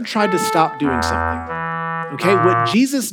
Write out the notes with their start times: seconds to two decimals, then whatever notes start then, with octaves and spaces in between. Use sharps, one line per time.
0.18 A4
0.82 E2
1.48 E3
2.20 A#2